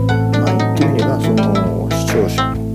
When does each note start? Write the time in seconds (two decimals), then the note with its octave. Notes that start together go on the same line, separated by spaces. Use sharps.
0.09 F#5
0.34 D4
0.47 F#3
0.59 D#4
0.81 C#3
1.02 D4
1.24 E3
1.37 G3
1.55 E4
1.91 E3
2.10 B2
2.38 C4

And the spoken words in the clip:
まあ言ってみればその視聴者の